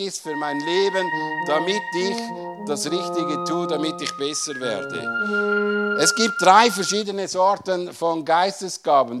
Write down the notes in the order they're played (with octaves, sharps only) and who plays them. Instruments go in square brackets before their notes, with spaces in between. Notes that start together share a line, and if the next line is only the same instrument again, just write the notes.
[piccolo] A#5
[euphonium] D#3
F3
A#3
F3
G#3
[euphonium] F3 [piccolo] D#6
[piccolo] G#6
[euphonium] C#3 [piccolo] F6
[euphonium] A#2
G#3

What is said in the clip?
ist für mein Leben, damit ich das Richtige tue, damit ich besser werde. Es gibt drei verschiedene Sorten von Geistesgaben.